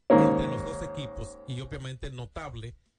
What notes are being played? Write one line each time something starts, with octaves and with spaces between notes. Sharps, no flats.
D#2 G#2 A#3 C#4